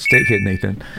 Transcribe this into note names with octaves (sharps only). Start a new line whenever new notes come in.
A6 C#7 D7 E7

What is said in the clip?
stake here, Nathan.